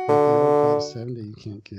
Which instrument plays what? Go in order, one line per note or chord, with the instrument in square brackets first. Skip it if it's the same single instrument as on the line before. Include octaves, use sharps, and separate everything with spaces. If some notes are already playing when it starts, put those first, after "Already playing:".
Already playing: [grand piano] F#4
[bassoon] D3